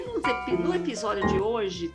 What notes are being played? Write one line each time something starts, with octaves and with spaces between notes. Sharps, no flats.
F#5 B5 D6 F6 C#7 D7
F3 E4
D#5
D#1 D#2 G4 G#5 C6 A#6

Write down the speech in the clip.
no, no episódio de hoje